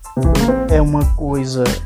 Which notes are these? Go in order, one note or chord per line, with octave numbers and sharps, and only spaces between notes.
C3
E3
C#3
A#3
C4